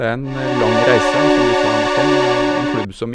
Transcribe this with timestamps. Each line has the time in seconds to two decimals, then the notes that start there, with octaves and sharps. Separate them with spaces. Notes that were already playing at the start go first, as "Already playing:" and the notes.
0.22 D4 F#4 C#5 D5 A5 A#5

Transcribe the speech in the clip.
Det er en eh, lang reise, og som du sa, Martin, eh, en klubb som